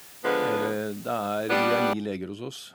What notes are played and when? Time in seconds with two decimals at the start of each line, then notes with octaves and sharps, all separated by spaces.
0.23 D3 F3 G#3 B3
1.50 G3 B3 D4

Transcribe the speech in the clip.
Eh, det er, vi er ni leger hos oss.